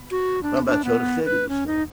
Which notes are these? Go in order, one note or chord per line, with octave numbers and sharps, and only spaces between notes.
F#4
D4
D4
B3
B4
C#4
D#4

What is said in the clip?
من بچه ها رو خیلی دوست دارم.